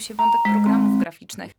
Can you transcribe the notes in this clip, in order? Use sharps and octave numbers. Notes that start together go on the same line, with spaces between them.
A#5
G#3
C4